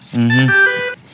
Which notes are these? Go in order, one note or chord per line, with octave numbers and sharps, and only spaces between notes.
A5
G4
B4